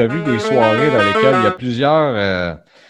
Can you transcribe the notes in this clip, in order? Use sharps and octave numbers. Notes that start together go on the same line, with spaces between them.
G#3
G#3
A3
D#4
A3
D#4
A3
F#3